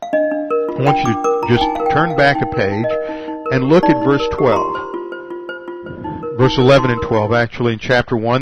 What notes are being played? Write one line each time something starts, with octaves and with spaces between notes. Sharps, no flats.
F5
D4 D#5
D4
A#4
F4
D4 G5
D4 D6
A#4 D6
F4 A#5
G5
D#4 G#5
A#4 F5
G5
D#4
F5
A#4
D#4 G5
A#4
F5
D#4
D#5
A#4
D#4
D#4
A#4
G4
D#4 D5
D#4
A#4
G4
A#5
F4 C6
C5
F4
C5
F4
C5
F4
C5
D#4
A#4
D#4
A#4
D#4 C6
A#4
D#4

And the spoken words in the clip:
I want you to just turn back a page and look at verse 12 verse 11 and 12 actually in chapter 1.